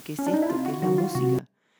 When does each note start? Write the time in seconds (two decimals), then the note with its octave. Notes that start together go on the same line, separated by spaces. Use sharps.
0.19 C#4
0.27 D4
0.34 D#4
0.42 E4
0.50 C3 F4
0.66 F#4
0.82 D#3 F#3 F#4
0.98 F4
1.15 C3 F#4